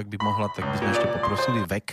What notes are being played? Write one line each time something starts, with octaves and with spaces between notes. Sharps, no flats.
B5
C#2
A#2
D5
C6
C5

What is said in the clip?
ak by mohla, tak by sme ešte poprosili vek